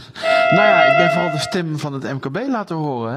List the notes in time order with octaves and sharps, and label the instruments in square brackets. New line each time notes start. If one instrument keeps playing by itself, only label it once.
[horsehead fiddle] E5 F5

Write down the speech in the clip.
Nou ja, ik ben vooral de stem van het MKB laten horen.